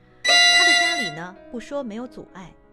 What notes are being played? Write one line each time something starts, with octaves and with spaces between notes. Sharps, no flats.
F5 B6